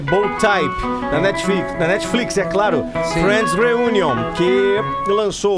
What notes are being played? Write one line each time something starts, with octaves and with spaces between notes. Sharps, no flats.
B4
B3 G#4
F#4
F#3
B3
C#4
C#3 E4
E4
F#3 C#4
C#4
C#3 E4
F#3 C#4
E3
B3
E3 E4
G#4
B3
C#5
E3 B4
B3
F#4
E3 G#4
B4
B3
B4
C#3 C#5